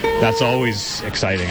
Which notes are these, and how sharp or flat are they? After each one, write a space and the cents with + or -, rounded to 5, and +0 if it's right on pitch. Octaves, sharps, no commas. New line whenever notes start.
A#4 -40